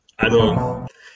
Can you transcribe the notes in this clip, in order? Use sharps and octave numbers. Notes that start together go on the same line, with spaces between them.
G3
A#3
A2
F3
B2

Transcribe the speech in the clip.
also